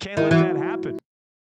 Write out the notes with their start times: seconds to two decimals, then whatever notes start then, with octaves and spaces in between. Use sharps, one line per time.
0.17 D#3 E4
0.31 E3 F#4